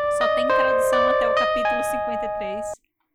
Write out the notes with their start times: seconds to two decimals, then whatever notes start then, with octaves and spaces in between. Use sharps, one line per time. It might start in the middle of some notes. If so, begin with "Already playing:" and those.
Already playing: D5
0.21 D#5
0.50 C5
0.93 D5
1.37 D#5
1.65 G#5